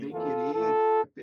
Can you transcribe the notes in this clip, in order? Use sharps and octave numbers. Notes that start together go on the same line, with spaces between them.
F2 E3 A#3 F4 A4
A#2 A3 F4 A4